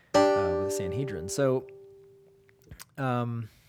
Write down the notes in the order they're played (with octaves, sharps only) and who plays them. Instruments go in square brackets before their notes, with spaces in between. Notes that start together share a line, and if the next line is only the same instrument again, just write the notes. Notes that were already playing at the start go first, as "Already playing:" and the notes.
[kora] D4 [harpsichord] G4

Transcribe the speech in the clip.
uh, with the Sanhedrin. So, um,